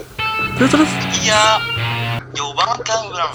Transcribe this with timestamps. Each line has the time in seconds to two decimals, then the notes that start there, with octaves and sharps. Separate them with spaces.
0.20 A4
0.58 F#2 E4
1.36 A#4
1.77 A#2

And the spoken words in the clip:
Terus terus? Iya. Jauh banget kan gue bilang.